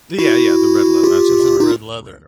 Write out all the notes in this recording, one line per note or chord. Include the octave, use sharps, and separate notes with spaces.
E4 F#4
F4 G4
D#4 F4